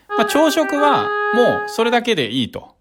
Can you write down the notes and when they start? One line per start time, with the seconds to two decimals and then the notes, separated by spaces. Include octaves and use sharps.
0.10 G#4
0.28 G4
0.61 G4
0.77 G#4
1.77 A4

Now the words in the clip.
まあ、朝食はもうそれだけでいいと。